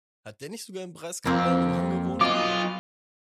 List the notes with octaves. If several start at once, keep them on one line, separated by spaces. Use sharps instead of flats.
F2 A#3 C4
F#3 F4 D#5 D6